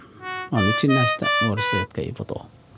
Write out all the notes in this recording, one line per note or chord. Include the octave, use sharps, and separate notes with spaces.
F#4
D5
D#5
D5
B4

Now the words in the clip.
mä olen yksin näistä nuorista, jotka eivät ole